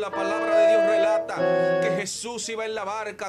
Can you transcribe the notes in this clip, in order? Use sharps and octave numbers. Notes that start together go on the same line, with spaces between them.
E4 A#4 D5
E5
E3 F3 C4 F#4 C#5